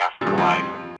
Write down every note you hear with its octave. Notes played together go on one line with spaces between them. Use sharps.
A#2
G2
C#3
F2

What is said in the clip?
afterlife and